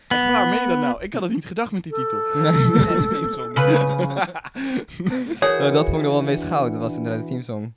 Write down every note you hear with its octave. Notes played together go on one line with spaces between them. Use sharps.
B3
A4
C#3 B4
E3 F#4 G#4 A#4 C#5 G6
D4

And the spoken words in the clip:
echt waar, meen je dat nou? Ik had het niet gedacht met die titel. Nee. En de teamsong. oh, dat vond ik nog wel het meest goud. Dat was inderdaad de teamsong.